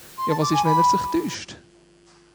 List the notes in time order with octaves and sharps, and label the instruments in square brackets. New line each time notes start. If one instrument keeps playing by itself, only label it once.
[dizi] C6
A5
D6
G#5
B5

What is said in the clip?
Ja, was ist, wenn er sich täuscht?